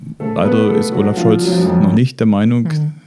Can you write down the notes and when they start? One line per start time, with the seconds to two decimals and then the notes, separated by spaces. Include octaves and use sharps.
0.20 A3 A4
0.44 B3 B4
0.68 A3 A4
0.92 F#3 F#4
1.17 F3 F4
1.40 F#3
1.48 F3
1.56 F#2 F#3
1.65 F2 F3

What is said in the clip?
leider ist Olaf Scholz noch nicht der Meinung, mhm.